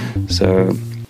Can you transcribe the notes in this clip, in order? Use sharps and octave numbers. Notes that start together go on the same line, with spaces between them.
G2
F2
G2
A#2